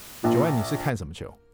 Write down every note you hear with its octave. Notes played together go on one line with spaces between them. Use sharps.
A#1 A#2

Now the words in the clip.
九安你是看什么球？